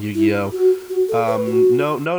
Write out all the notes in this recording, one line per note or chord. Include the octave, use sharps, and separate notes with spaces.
E4
F#4
F#4
A4
B4
F#4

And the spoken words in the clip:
Yu Gi Oh. Um, no, no